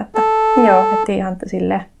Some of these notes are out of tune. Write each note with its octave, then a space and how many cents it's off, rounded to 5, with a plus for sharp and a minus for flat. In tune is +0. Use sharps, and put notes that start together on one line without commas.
A4 -5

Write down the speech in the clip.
Että Joo. Että ihan sille